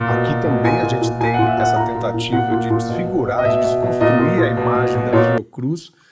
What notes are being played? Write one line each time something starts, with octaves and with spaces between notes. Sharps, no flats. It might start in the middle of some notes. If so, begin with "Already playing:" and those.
Already playing: A#2
B2
B2
B2
A#2 G#5
A#2
A#2
A#2 G#5
F#5
A#2
E5
A#2 F#5
A#2 A#5
A#2
A#2
A#2 F#5
A#2
A#2
B2
B2
B2
D#5
B2 E5
B2
B2
A#2 D#5
A#2
A#2
B2
B2
B2
A#2 C#5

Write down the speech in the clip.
Aqui também a gente tem essa tentativa de desfigurar, de desconstruir a imagem da Fiocruz,